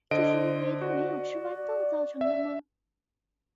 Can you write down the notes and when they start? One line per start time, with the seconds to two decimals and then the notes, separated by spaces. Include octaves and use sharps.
0.11 D3 C5 D#5 D7
0.81 F#4 D5
2.21 E5